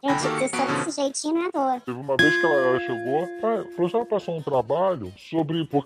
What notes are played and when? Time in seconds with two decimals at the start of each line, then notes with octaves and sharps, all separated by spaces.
0.08 C2 D3 G5 G#5 B5 A#6
0.21 D#3 A#3 F#4 G4 A4 A#4
0.38 C#7
0.53 F2 B3 F#4 B4 D7
0.67 G#2 B2 D3 F3 C#4
2.19 F4 G#6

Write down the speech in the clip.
Gente, se eu sou desse jeitinho, não é toa. Teve uma vez que ela, ela chegou, ah, a professora passou um trabalho sobre por